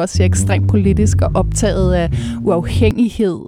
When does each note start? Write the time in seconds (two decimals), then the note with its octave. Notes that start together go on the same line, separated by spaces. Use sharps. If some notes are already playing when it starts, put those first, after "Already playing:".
0.15 F#2
0.35 G2
0.85 D#2
0.99 F#1
1.26 G#1
1.80 C#2
2.12 A#2
2.72 F#1